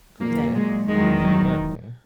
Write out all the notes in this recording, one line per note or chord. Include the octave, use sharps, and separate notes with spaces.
A#2 F#3 A#3
G#3
E2 D#3 F#3 G#3
F#3